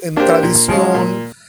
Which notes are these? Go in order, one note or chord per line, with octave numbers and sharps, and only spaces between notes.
A#3 D4 G4 C5
A#2
F3 G#3 C#4 F4
A#2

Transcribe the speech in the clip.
en tradición